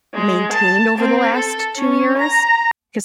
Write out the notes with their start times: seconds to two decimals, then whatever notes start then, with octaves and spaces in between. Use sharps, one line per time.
0.14 G#3
0.53 A5
0.99 C4
1.33 A4
1.76 C#4
2.17 A#5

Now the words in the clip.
maintained over the last two years because